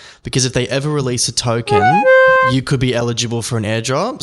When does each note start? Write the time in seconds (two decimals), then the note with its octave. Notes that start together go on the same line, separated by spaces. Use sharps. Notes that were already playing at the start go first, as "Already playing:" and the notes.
1.69 G#4
1.81 F#5
1.93 G#5
2.04 C5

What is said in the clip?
because if they ever release a token, you could be eligible for an airdrop.